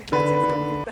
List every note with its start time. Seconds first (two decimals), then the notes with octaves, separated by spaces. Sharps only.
0.12 D3 B4
0.43 D3